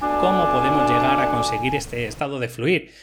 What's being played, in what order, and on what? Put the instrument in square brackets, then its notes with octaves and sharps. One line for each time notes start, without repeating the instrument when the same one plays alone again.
[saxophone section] B2 A3 D4 [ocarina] G#5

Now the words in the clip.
¿Cómo podemos llegar a conseguir este estado de fluir?